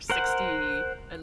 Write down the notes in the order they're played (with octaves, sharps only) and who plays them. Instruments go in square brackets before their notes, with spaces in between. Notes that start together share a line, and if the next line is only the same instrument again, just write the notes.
[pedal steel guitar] A#4 C5 F#5